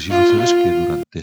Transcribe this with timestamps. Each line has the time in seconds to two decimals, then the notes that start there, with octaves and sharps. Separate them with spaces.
0.10 F4
0.39 F4